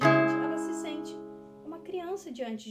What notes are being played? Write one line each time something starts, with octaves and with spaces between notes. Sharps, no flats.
C#3 G#3 E4